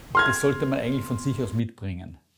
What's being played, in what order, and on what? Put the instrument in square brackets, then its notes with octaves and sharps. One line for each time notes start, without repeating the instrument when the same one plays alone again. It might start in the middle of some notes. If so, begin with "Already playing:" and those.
[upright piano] C6 F6 G#6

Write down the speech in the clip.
das sollte man eigentlich von sich aus mitbringen?